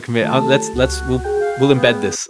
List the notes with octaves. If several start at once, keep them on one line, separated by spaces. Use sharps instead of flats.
D#3 A3 F4 A5
A3 G4 A4
C#2 F#4
G#4 G5 G6
F5
B3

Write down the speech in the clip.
overcommit. Uh, let's let's we'll we'll embed this.